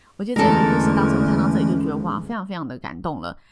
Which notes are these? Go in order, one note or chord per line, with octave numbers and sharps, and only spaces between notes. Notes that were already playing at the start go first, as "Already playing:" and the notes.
E2 D3 E3 G#3 A3 C#4 A4 A#4